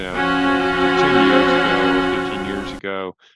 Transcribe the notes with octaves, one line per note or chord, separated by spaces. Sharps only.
F3 C#4 F#4 F#5